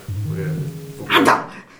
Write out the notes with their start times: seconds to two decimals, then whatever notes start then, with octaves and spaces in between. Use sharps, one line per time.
0.08 F#2
0.17 G#2
0.25 D#3
0.33 E3
0.41 D#3
0.57 C#3